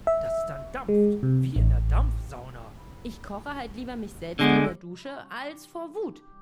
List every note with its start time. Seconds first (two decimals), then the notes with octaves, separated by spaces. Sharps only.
0.07 E5
0.89 G#3
1.23 C3
1.56 A1
4.39 D3 G#3 B3